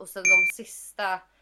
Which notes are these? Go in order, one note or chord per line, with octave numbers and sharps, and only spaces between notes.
D7